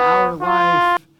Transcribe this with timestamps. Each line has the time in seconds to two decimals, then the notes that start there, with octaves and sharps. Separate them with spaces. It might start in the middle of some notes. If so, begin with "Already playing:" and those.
Already playing: B3
0.42 F4